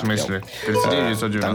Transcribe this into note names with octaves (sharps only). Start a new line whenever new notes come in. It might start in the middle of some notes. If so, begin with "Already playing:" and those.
A4
B4
C#5